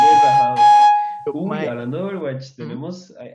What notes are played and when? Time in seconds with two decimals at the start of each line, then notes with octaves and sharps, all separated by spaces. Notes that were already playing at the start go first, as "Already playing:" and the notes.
Already playing: G#5
0.58 G#5